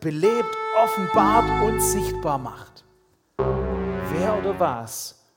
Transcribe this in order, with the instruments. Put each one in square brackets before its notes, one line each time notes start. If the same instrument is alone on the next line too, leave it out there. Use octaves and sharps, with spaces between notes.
[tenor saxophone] A4 [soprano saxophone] A5
[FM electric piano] G#1 F#4
[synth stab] C2 [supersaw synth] F#2 [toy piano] G4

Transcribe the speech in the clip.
belebt, offenbart und sichtbar macht. Wer oder was